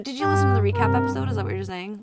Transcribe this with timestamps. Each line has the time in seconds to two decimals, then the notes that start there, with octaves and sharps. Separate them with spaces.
0.21 G2 G4
0.74 G2 C3 A#4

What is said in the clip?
did you listen to the recap episode? Is that what you're saying?